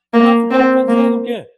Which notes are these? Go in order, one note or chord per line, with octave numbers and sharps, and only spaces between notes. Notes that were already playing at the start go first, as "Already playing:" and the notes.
A#3
C4
A#3